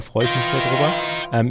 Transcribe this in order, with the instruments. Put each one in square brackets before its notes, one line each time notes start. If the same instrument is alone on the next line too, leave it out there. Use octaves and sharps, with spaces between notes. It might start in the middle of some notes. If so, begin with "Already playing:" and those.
[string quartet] E3 F4 [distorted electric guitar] D#5 G5